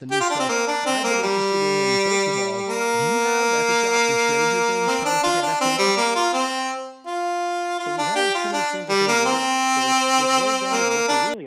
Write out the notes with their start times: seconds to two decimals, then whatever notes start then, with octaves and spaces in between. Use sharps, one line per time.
0.11 G4
0.21 F4
0.30 D4
0.40 C4
0.49 A#3
0.67 D4
0.86 C4
1.04 A#3
1.23 G3
2.68 A#3
4.87 C4
5.06 D4
5.23 F4
5.42 D4
5.61 C4
5.79 G3
5.97 A#3
6.15 F4
6.33 C4
7.06 F4
7.79 F4
7.98 D4
8.16 G4
8.35 F4
8.53 D4
8.89 G3
9.08 A#3
9.25 C4
10.72 A#3
10.90 A#3
11.08 D4